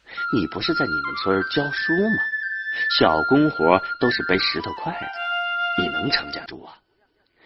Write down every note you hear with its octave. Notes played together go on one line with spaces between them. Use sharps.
F6
E6
F6
C6
D6
E6
F6
G6
G6
A6
G6
A6
F6
F6
A6
G6
F6
G6
D6
B5
A5
F5
G5
F5